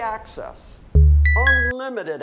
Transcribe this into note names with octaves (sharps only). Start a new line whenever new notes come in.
D2
B6
G#6